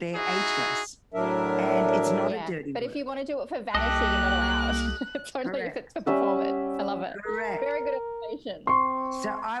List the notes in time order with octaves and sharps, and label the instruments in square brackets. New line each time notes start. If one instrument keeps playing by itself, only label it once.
[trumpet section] D#4 E4 F#4 G#4
[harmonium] A2 F#3 D4 A#4 E5
[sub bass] C2 [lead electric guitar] A#3 A5 [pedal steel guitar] G4 A4 D#5 [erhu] F#6
[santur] G3 C#4 E5 F#5
[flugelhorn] A#4
[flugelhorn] C4 [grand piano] C6 C#6